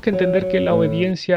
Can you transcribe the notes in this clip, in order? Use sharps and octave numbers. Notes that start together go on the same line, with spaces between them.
F#3
F#3
A2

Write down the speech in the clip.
que entender que la obediencia